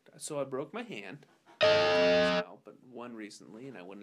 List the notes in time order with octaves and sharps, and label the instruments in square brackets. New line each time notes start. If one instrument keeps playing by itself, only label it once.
[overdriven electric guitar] A4 D#5